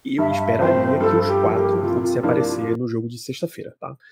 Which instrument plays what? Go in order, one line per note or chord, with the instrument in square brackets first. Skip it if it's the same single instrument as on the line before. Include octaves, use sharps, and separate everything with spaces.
[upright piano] G2 [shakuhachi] E5
[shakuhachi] F5
E5
[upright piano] F3 C4 [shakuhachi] C5
[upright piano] G2 [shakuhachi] A4
[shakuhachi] G4
[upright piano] F3 A#3 E4 A#4
[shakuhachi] G4
[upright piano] C3 [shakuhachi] F4
[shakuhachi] F4
[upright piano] F3 A#3 D4 [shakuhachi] E4
[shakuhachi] F4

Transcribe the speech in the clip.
Eu esperaria que os quatro fossem aparecer no jogo de sexta-feira, tá?